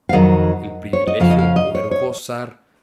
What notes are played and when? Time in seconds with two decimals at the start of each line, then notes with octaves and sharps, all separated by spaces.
0.09 F5
0.13 F2 D#3 F#3 D#5
0.93 C#5
1.07 D#5
1.20 F2 C#3 F3 F5
1.30 D#5
1.38 F5
1.56 D#5
1.75 C#5
1.91 C#5